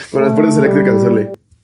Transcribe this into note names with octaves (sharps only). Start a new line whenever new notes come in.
A3
G3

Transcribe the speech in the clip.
Con las puertas eléctricas hacerle.